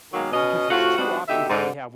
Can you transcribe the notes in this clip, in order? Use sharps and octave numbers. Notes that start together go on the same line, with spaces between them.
B2 D#3 F#3 G#3 A#3
B2 C#4 D#5
F2 A2 C3 F4 F#4
F3 G3 B3 D4 D#4 F#4
B2 D3 D#4 G4 E5
G#2 D3